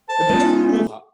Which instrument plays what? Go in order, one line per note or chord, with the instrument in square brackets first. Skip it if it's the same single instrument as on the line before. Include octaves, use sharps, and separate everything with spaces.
[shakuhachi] C5 [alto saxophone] A5
[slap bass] G#3 B3 [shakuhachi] C#4 [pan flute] F4
[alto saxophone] A3